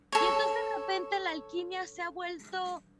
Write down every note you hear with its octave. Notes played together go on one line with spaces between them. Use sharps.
A4 C#5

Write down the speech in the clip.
y entonces de repente la alquimia se ha vuelto